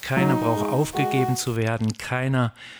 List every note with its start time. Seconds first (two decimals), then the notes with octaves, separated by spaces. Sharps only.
0.17 F#3 D#4
0.56 G#3
0.94 G#3 F#4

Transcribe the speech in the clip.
Keiner braucht aufgegeben zu werden, keiner